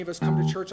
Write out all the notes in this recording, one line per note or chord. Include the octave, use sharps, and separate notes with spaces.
D#2